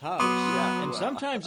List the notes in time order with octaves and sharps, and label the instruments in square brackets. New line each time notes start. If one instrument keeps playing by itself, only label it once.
[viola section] F#3 [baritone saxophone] B3 [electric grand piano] C6 D6 D#6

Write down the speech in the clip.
house. Yeah, and well- sometimes